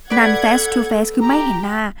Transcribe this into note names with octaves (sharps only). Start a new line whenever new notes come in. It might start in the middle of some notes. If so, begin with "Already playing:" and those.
A4 B4 D5 F#5 G#6
G4 A#5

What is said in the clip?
non face to face คือไม่เห็นหน้า